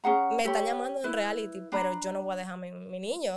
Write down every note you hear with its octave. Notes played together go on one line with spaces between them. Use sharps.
C#4 G#4 F#5 A#5
G4 A4 C#5 B5
E4 B4
D4 A#5 B5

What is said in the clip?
me están llamando en reality, pero yo no voy a dejar a mi, mi niño.